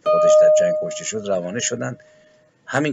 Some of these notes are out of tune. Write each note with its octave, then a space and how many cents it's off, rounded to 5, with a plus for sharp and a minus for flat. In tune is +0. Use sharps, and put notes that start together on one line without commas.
D#5 -20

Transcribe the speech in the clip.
که خودش در جنگ کشته شد روانه شدند. همین